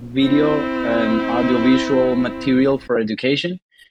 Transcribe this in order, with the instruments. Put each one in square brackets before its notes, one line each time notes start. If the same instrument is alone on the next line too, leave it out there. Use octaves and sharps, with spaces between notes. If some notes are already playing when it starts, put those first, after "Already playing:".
[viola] C4 E4